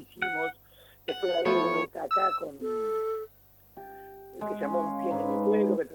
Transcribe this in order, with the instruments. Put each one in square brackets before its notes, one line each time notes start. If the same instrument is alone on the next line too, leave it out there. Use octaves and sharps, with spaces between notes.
[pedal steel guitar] F#5
[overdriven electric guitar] F#5
[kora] F3 A3 B3 [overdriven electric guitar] C#5
[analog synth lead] E6
[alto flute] A4
[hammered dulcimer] G4
G#3
C#4 C#5
F5
G#2 B4 D6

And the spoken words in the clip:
hicimos, después grabé uno acá con el que llamó Un bien de mi pueblo,